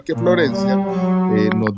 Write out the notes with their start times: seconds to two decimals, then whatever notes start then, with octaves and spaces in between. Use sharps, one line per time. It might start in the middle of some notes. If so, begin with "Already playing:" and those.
0.12 A#2
0.49 G3
0.87 F#3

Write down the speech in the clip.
que Florencia eh, nos